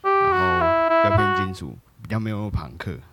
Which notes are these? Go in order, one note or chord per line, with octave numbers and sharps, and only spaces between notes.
G4
F#4
E4
E4
E4
F#4